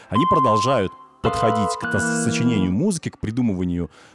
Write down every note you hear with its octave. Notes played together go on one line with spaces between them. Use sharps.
C6
A4 B4 F5 C6 D#6
E3 A#3 F#6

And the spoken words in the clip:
Они продолжают подходить к сочинению музыки, к придумыванию